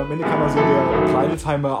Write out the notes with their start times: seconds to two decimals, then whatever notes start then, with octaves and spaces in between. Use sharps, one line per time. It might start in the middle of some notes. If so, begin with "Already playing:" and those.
Already playing: B4
0.22 A1 A2 G#3 B3
0.56 F#2 E3 A3 A4
0.90 G#1 F#2 D#3 F#3 A3